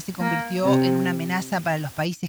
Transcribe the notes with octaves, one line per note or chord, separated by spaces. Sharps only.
A#3
C3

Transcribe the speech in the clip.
se convirtió en una amenaza para los países